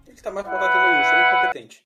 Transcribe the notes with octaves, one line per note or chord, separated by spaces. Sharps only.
E4 B4 F#5